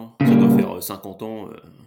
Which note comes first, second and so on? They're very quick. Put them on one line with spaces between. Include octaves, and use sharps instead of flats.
C#3 A#2 A#3 G3